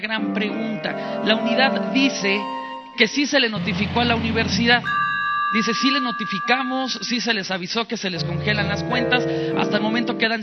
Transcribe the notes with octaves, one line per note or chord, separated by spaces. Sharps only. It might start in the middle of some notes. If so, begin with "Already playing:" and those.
G2 C4
D#3 D#4
G3 A3 E5 F5
C5 A#5
F2 C#3
D6 G6 G#6
F2 D3
E2
D#4 E4 A#4 C5 D#5 F5
G3 A3 B3 D4 E4 G4